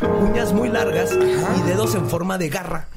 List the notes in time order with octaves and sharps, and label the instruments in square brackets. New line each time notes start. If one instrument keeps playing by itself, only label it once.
[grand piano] G#1 F#2 F3 G#3 D#4 [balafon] A#4
[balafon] A#4
A#4
F#4
[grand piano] A#1 G#2 F3
[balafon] F4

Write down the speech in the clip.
uñas muy largas y dedos en forma de garra.